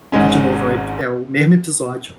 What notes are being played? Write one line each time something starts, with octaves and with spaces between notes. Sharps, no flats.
G#1 G#2 G#3 C#4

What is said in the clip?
Que de novo é, é o mesmo episódio.